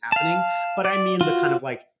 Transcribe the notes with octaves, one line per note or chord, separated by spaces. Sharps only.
F5 A5
D5
F4 F#4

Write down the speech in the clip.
happening. But I mean the kind of like